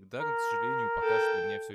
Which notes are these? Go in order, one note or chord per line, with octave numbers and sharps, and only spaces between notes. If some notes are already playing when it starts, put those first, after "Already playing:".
A#4
A4 G5